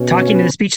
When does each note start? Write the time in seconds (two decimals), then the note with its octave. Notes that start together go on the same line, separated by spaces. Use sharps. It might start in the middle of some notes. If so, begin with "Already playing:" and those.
Already playing: B2 C#4
0.17 C#4
0.27 C#4
0.35 B3